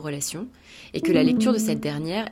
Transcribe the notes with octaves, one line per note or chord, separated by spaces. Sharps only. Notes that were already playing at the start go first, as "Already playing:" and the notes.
E4
C4
B3
A3